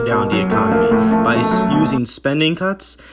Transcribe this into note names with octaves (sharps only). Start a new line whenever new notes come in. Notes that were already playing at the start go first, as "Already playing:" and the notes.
Already playing: A#3
B2
F#3
A2 A3
F3 A#3
A2 A3
F3 A3
B2 A3
F#3
B2